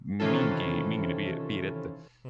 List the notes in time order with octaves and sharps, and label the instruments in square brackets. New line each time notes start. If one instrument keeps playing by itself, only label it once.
[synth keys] C3 D#3 E3 C#4 F4 A4